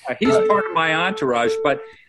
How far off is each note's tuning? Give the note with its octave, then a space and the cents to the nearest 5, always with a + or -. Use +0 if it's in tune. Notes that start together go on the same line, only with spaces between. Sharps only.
A4 -15
A4 +15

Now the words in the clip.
He's uh, part of my entourage, but